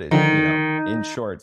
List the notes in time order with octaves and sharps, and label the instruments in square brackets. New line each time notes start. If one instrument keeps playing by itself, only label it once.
[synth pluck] D3 F3 [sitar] D#3